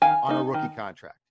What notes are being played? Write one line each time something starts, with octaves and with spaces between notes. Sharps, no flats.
D#3 F5 G#5
A#3 D#4
D#3